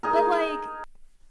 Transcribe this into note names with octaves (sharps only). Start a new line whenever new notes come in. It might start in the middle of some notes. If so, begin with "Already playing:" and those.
D#4 G#4 A#4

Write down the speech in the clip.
But like,